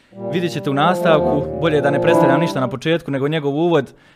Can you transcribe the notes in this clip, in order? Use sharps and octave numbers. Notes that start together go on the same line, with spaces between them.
A#2 G3
G3
F3 G#3
G3 A3
D#2
A3 B3
A#2
F3
E3 D4 E4
G3